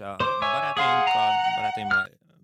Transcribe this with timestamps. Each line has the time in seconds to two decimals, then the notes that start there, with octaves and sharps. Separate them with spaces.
0.20 C5 D6
0.42 C#5 E5 G#5
0.77 G#4 F5 F#5 C6
1.07 A#5
1.91 F6